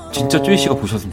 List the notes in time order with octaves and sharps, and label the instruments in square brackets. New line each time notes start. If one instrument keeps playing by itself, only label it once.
[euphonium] C#3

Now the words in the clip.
진짜 쭈이 씨가 보셨으면